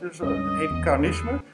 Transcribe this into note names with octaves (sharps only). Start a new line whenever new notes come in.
C#2 G2 C#4 D#5
E2
G#4 A4 B4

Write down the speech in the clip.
dus, eh, dat heet carnisme.